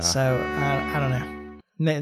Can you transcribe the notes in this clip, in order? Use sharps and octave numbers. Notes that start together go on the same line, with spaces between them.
D2 F#4